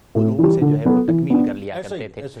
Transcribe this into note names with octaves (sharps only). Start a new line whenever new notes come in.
A2
E3 G3
D3
F#3 B3 F#4 A4
E3
B3 D4